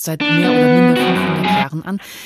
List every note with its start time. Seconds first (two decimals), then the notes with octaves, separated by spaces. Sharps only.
0.21 D4
0.44 B3
0.96 C4 F#4
1.15 F#2
1.45 G3 G#4